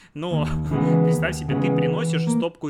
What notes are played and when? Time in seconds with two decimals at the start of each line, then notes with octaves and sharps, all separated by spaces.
0.31 D#2
0.70 C#3 E3 G#3 B3
1.10 D#2
1.48 C#3 E3 G#3 B3
1.88 E3
2.27 A#3